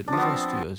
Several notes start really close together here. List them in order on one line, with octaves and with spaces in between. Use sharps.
D4 F3 B3 C4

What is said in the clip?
et uforstyrret